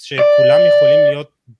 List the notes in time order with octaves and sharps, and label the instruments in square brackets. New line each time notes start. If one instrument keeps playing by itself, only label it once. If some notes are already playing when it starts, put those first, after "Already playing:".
[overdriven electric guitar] D5